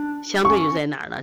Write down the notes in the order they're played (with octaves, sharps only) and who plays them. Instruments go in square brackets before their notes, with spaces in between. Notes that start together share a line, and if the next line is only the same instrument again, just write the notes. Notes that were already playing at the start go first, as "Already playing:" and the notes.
Already playing: [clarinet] D4
[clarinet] C#4 [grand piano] C#6